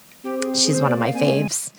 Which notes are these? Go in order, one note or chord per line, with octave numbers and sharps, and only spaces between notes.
C4 G4
G#4
G#4
C5
A#3 D5
A#3
F5
C4 G#5
G#3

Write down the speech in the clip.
she's one of my faves.